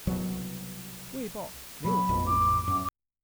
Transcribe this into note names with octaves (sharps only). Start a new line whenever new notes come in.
C2 B2 F#3
B2 F#3 B5
A1 F2 B2
D6
F#2